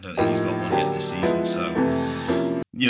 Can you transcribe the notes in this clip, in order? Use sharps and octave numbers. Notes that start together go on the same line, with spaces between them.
A2 F3 A#3 D#4 G4
D3 F#3 A#3 D4 G4
F3 G#3 B3 E4
F2 C3 E3 A3
C3 F3 A#3 C#4 E4